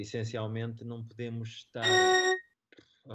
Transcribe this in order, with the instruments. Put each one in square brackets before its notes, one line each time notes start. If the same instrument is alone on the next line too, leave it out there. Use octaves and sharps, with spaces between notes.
[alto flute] F#4 [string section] A#6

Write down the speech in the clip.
essencialmente não podemos estar a